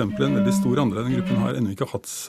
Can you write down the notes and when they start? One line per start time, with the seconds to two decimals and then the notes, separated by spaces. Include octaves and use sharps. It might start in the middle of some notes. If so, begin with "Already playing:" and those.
0.09 G#3
0.26 G3
1.10 F#3
1.26 G3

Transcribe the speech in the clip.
en veldig stor andel av den gruppen har ennå ikke hatt